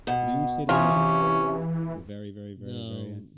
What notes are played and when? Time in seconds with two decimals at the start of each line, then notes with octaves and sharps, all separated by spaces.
0.07 B2
0.69 C3 E3 C#4 F4 G4 G#4